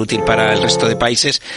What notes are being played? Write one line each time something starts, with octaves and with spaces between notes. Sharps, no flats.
C#3 F3 A4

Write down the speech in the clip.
útil para el resto de países